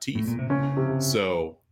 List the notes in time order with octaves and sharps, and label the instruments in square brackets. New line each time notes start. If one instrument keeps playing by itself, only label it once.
[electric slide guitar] A2
A#2
C3
[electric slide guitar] C#3 [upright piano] C#4
[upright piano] C3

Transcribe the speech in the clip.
teeth. So